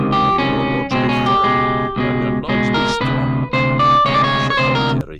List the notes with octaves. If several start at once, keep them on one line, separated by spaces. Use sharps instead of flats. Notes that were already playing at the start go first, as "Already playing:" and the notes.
Already playing: C#2 C3 D#3
G4
C#2 C3 D#3 C#4
C#2 B2 G#3 C4
C#4
G4
C#2 B2 G#3
C#2 B2 G#3
C#2 B2 G#3
A#4
D2 C3 B4
D2 C3 C5
D5
D2 C3 G#3 C#5
D5
C#5
C#5
D2 C3 C5
A#4